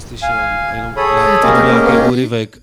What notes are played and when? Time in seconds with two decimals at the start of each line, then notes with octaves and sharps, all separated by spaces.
0.22 F5 G#5
0.97 G#4 A4 C#5 B5 D#6
1.43 A#3 C#4 G4 G#4 A#4 D#5